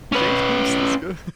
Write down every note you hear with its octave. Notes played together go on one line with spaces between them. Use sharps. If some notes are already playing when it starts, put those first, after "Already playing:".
C#4 B4